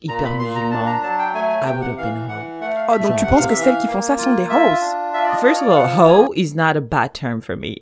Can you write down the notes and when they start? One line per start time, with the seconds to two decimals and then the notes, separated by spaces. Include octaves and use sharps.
0.08 A#2 A#5
0.24 B5
0.39 A#2 C6
0.56 A#5
0.71 D4 A5
0.86 A#5
1.03 F#3 A5
1.19 G5
1.34 A3 G#5
1.50 G#5
1.65 C3 G5
1.82 F#5
1.97 E3 F5
2.28 E3 F#5
2.60 A3 F#5
2.76 F5
2.92 A3 E5
3.24 C3 F#5
3.36 F5
3.49 E5
3.56 E3
3.62 F5
3.87 A#3
4.18 F4
4.49 F4 E5
4.81 D4
5.14 F4 E5
5.23 D5
5.28 D#5
5.44 F4 D#5
5.54 C#5
5.61 D5
5.70 F5
5.76 F3 F#5
6.08 A#3 G#5